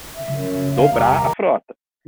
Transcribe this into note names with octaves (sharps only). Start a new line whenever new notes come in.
E5
F#2 C#3 F3
D3 E5 F5
E1 C2 G4 A#5
D#3 A#5